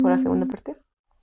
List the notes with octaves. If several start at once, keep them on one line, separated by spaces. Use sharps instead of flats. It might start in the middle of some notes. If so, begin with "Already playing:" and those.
Already playing: C4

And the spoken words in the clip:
¿O la segunda parte?